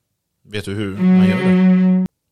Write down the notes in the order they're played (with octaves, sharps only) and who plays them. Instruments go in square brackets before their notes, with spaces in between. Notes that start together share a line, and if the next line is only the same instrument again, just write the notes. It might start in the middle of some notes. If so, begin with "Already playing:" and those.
[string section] F#3